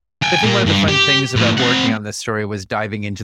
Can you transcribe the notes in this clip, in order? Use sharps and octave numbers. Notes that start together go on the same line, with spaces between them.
G5 G#5
A#2 A#3
G2
G4
A2 F3
C4 F#5